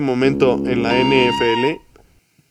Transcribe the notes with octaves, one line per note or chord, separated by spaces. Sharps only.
C#2
A#5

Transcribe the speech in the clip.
momento en la NFL